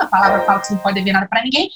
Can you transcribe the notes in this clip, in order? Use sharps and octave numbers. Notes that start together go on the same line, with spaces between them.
C5 D#5 G5 A#5 A6 A#6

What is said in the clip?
A palavra fala que você não pode dever nada para ninguém.